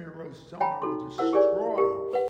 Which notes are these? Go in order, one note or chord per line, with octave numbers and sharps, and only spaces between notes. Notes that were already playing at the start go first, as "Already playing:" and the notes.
C#5 G5 G#5 A#5 B5
D#4 F#4 A4 C6
E4 A#4 C5 F#5 E6
G4 G#4 A#4 C#5 D5 G#5
G4 A#4
B4 F#5